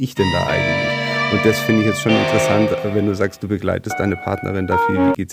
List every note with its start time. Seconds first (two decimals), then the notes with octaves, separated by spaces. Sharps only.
0.17 C#2 A#5 B5
0.50 A#3 E4 D5
2.09 C3 D#3 C4 F#4 G4 D6
3.90 F#5
4.71 A#4
4.97 C#4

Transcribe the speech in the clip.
ich denn da eigentlich? Und das finde ich jetzt schon interessant, wenn du sagst, du begleitest deine Partnerin da viel. Wie geht